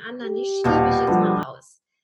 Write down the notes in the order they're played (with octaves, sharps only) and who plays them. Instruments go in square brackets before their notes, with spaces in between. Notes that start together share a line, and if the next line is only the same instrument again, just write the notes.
[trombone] G4
[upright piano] D#1 [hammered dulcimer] B2 F3 G3
[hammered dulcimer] D3 [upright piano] F3 G3 B4